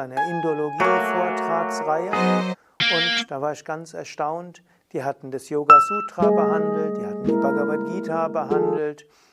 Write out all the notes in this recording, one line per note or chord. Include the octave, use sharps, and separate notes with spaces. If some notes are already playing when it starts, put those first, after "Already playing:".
G#5
F#3 A3 A#3 F#4
F#3 B3 D#4 G#4 C5 D#5
A#3
E6
G3 A3 G#4 D#5
G#3 A#3 E4 A#4
F3 F4 G#4 A4